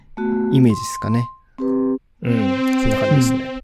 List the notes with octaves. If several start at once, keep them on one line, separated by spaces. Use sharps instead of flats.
A3 B3 F#4
C6
C4 G4 B4
C4